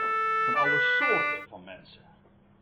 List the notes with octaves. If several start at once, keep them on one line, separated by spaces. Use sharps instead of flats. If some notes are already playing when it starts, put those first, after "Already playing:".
Already playing: A4
D5
B4
D4